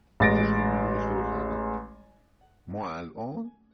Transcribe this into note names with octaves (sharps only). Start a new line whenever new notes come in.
A1 G#3 A6 A#6 D7